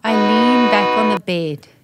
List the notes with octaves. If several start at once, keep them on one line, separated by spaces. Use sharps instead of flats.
D#4 F#4 B4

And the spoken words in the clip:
I lean back on the bed